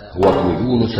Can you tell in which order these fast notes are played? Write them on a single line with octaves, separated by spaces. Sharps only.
C#3 A#3 G3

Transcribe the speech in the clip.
هو ابن يونس.